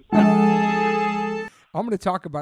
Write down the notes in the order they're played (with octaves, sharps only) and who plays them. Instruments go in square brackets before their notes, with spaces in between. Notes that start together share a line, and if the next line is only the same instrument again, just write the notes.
[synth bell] F3 G#3 [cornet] G#4 [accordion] A4 A5